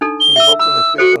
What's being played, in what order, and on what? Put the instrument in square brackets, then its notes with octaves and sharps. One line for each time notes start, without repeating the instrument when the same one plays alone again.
[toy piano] D4 D#4 A4
[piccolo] G7
[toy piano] E5 E6
[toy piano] B5 [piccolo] E6
[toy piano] F#4 A4 C5 [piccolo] C#7